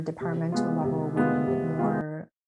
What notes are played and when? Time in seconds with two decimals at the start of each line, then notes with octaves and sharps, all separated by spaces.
0.20 C3
0.52 G#3 B3 F4
0.84 C3
1.16 G#3 B3 F4
1.47 C3
1.79 G#3 B3 F4